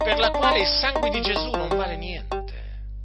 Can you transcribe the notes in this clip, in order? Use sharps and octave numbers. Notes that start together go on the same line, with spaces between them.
D#4
D4
D#4
D4
C4
D#4
D4
D#4
D4
A#3
G3
D#3
F3
G3
G3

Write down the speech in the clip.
per la quale il sangue di Gesù non vale niente.